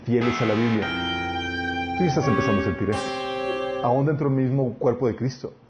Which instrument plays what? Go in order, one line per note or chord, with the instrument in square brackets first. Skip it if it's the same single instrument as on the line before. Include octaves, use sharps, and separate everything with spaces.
[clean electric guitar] A3 B3 [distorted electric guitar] G#4 E5
[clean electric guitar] F2 E3 A#4 [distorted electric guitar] G5
[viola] C#4 G4 [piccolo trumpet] C#5
[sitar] C4 [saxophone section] G4 [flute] C#5